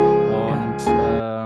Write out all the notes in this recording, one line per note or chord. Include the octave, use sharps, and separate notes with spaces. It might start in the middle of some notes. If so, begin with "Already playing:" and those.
Already playing: C#2 C#3 F3 G#4 G#5
D#2 C#3 F3 G#4 G#5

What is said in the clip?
Und, ja.